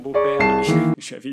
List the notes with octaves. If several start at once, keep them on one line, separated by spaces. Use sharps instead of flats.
G#4 C#5 D5
C2 A5 C7
D#3 E3 A#3